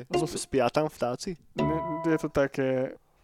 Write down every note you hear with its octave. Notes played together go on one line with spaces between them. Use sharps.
F4
D2 E5 B5